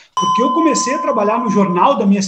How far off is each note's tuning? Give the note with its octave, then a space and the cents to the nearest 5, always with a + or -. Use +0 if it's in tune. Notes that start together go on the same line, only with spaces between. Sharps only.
C6 -40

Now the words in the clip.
Porque eu comecei a trabalhar no jornal da minha...